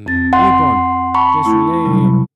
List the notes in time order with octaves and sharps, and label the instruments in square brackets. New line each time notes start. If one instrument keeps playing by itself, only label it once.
[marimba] F2 C4 A6
[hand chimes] F#5 C6
A5 B5 C#6
[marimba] A3 E4
C3 F#3 G3